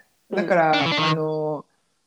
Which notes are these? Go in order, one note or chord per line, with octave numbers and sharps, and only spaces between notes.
D4
C#3
E3
D4
D#3